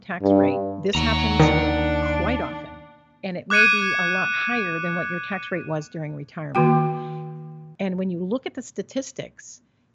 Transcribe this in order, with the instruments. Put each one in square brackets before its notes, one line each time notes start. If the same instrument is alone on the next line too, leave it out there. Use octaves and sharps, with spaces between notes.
[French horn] G2
[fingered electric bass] D#2 [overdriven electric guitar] F#5 A#5
[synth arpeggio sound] D#3 [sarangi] D4
[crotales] D6 F#6 G#6 C#7 D#7
[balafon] D#3 A#3 F#4 G5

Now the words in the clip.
tax rate? This happens quite often, and it may be a lot higher than what your tax rate was during retirement. And when you look at the statistics,